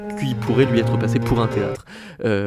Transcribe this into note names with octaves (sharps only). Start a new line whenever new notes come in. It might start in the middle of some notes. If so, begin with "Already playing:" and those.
Already playing: G#3
A#2
C3
C3
A#2
A#2
C3
D3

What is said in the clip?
qui pourrait lui être passée pour un théâtre,